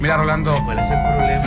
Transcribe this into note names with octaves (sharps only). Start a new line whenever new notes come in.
G#2 C6
B5
D#3
A5
A#1
F5
F#5
A#1 F5
F#5